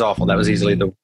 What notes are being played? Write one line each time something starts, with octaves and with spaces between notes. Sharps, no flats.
A#1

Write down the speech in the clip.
awful. That was easily the